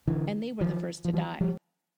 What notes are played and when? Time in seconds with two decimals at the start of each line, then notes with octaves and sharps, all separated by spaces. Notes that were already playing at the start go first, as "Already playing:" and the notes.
0.07 D3 E3
0.61 D#3 F3
1.05 F3
1.13 E3 F#3
1.41 F3 G3